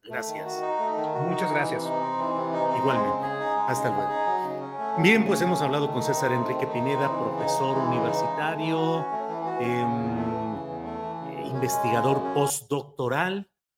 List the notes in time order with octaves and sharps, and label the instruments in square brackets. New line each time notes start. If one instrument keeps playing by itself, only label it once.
[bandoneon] A3
D#3
F#4
D#4
A3
D#3
F#4
D#4
E3
C3
D#4
C4
E3
C3
D#4
C4
G#3
C#3
G#4
D#4
G#3
C#3
G#4
D#4
F#3
C#3
C#4
A3
F#3
C#3
C#4
A3
A3
D#3
D#4
C4
A3
D#3
D#4
C4
E3
C#3
D#4
G#3
E3
C#3
D#4
G#3
A3
E3
F#4
C#4
A3
E3
F#4
C#4
C#3
E2
A3
E3
C#3
E2
A3
E3
C#3
F#2
C#4
G#3
C#3
F#2
C#4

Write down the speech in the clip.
Gracias. Muchas gracias. Igualmente. Hasta luego. Bien, pues hemos hablado con César Enrique Pineda, profesor universitario, em, eh, investigador postdoctoral